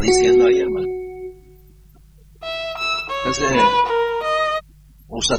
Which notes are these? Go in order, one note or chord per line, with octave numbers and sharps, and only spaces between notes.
F#4
E5
E6
C#5
B4
A#4
D#5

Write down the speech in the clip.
diciendo ahí, hermano. Entonces, usa